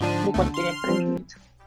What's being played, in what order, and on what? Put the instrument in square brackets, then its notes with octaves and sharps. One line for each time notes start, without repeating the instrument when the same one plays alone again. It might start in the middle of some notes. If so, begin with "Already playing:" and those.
[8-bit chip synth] G#2 F3 D4 [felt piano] D3 A5 D#7
[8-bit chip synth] C#2 B2 A3
C6 F6
[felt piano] F3 C4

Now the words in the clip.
de cualquier emprendimiento.